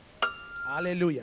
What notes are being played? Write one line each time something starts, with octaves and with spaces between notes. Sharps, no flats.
F6